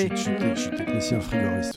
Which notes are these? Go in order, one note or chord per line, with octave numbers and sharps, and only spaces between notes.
G3 A#3
G#3 B3
A#3 C#4
B3 D#4
D#4
E4
B3 D#4
A#3 C#4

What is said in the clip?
suis- je suis te- je suis technicien frigoriste